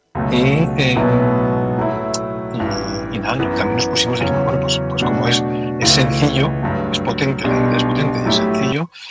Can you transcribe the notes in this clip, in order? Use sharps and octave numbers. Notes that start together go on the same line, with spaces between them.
C#2 B2 F#3 A3
B1 B2 F#3 B3 E4
A2 F#3 A3 E4
A1 G2 E3
F#2 E3 B3
E2 C#3 F#3 C#4
B2 A3 D4 F#4
C#2 C#3 E3 A3
G2 F#3 A3
B1 B2 G3 D4 G4
A2 F#3 A3 E4 G4